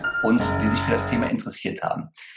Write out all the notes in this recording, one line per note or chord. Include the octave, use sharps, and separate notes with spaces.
F6
F#1